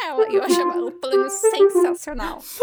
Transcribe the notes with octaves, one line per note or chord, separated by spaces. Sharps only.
A4
G4
F4
G4
A4
G4
F4